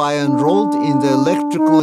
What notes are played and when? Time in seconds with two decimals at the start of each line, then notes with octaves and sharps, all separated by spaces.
0.22 D4
1.57 D#4